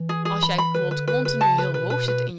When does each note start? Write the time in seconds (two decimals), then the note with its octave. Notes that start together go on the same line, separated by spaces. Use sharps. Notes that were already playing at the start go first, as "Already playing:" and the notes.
Already playing: E3
0.09 G#4
0.25 G#4
0.43 B5
0.58 B5
0.74 D3 B4
0.91 B4
1.08 B4
1.24 C#3 B4
1.41 A5
1.58 B4
1.74 B2 B4
1.90 B4
2.08 B4